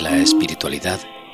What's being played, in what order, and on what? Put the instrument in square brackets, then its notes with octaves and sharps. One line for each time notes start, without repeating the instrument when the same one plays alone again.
[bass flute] C#4
D#4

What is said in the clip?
la espiritualidad